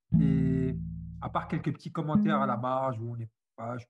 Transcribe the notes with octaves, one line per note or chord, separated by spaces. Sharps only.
D1 E3 A3
G#3